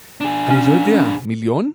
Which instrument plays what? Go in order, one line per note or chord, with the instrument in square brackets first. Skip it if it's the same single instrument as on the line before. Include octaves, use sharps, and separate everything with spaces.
[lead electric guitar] D4 G#4
[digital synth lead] C#4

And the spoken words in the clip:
אני לא יודע, מיליון?